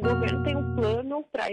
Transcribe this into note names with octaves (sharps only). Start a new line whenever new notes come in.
F2 B2 A#3 F#4 F6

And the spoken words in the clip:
governo tem um plano para